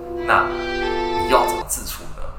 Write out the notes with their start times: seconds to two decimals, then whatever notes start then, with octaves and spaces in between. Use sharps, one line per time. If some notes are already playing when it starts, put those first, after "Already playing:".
Already playing: B2 B3 F4
0.18 E4
0.50 G4
0.82 A4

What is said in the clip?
那你又要怎么自处呢？